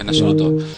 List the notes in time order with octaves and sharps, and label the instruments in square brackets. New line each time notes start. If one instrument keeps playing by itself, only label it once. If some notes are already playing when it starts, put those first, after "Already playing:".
[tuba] D#3